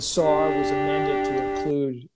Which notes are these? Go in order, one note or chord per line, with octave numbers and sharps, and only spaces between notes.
D4 G4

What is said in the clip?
SAR was amended to include